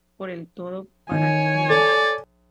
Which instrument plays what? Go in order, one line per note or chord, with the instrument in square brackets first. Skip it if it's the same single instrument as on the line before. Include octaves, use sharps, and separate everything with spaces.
[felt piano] D#3 [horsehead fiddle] C#5 G#5
[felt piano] A4 [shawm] D5